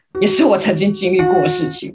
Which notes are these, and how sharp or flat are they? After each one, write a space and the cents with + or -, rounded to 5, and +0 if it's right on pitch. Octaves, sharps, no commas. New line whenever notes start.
F#4 +30
F#4 -35